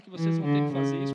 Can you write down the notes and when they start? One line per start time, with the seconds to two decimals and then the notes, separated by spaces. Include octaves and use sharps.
0.15 E3
0.44 D3
0.73 C#3